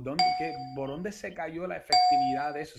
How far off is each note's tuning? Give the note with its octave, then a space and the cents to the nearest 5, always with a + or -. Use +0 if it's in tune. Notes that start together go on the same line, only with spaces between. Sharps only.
F#5 -15
F#5 -25